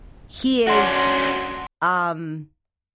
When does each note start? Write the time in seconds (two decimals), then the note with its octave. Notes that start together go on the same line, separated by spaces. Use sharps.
0.67 C#4 D4 F#4 F#5 C6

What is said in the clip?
he is, um,